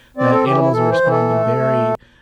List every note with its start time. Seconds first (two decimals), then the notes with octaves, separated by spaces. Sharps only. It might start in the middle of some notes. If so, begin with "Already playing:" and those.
0.17 C4 D5
0.32 A4
0.45 E3 G4
0.60 E4
0.73 E3 A4
0.92 C5
1.01 E3
1.11 A4
1.29 A3
1.57 A3